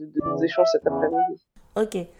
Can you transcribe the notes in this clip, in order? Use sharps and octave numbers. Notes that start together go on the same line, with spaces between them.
E2 C#3 E3 D5
E5
E2 C#3 E3
F#5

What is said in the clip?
nos échanges cet après-midi. Ok,